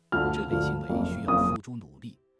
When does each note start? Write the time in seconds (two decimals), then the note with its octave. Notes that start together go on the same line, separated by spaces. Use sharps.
0.12 D2 D3 F3 F6
0.51 D2 D3 F3
0.89 F#1 F2 F3 A#3
1.27 F#1 F2 F3 A#3 D#6